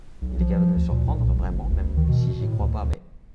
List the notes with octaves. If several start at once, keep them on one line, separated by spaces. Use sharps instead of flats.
B1
F3
D2
A#2
B1
E1
G1
D2
D#3
B2
A2
D2